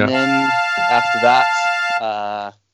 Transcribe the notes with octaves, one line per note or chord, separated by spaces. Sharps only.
F5 A5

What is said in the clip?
and then after that, uh,